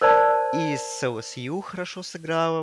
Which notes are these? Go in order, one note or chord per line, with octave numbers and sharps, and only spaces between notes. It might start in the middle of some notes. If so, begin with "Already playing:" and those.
A#4 C5 D5 A5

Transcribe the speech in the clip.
и с LSU хорошо сыграла,